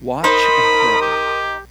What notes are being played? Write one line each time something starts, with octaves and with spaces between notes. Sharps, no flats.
D#4 A#4 C5 B5 D#6
G4